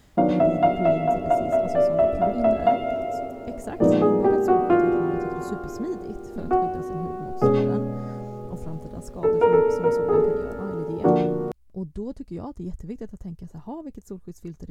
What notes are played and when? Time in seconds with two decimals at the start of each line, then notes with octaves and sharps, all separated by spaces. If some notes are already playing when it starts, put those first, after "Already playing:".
0.17 D#3 F#3 B3 D4 F5
0.40 E5
0.63 F5
0.85 E5
1.07 F5
1.30 F5
1.52 E5
1.75 D5
1.99 E5
2.22 F5
2.44 E5
2.67 F5
3.80 A#2 F3 G#3 B3 D#4 D5
4.02 G#4
4.24 G4
4.48 F#4
4.70 F4
6.51 F#4
7.42 B2 G#3 C#4 G#4
9.23 A4
9.41 A#4
9.53 A4
9.84 A#4
10.09 G#4
10.13 A4
11.04 D3 F3 A#3 D4 F#4